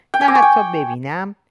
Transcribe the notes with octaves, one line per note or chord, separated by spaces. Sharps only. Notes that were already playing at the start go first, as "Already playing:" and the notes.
G5
G#5
D6
C#6
G5